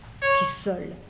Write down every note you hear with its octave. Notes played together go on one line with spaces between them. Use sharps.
C#5